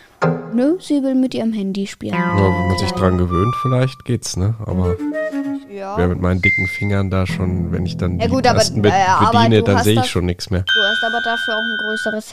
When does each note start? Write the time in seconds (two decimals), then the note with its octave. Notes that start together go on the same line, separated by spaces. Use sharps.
0.22 E2 D3 C4 G#4 A#4
2.13 F3 B5
2.94 D#6
3.30 D6
4.69 F#3
4.83 A4
4.99 D4
5.13 D#5
5.32 C#4
5.44 C#4
6.43 C7
7.28 E1 E3 G#3
10.67 F#6 G6 G7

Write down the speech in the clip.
Nö, sie will mit ihrem Handy spielen. Mit Ja, wenn man sich Kleinen. dran gewöhnt, vielleicht geht's, ne? Aber Ja. wer mit meinen dicken Fingern da schon, wenn ich dann Ja die gut, aber- Tasten be äh, aber bediene, du dann hast sehe ich das- schon nichts mehr. Du hast aber dafür auch ein größeres